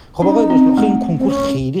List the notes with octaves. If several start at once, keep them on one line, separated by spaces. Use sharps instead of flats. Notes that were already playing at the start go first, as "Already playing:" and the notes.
C#4 D#4
C4
A3
C4
C#4